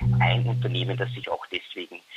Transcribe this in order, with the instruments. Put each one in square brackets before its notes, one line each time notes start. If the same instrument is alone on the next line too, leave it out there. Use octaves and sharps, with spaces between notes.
[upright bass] B2 G3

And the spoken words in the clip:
Ein Unternehmen, das sich auch deswegen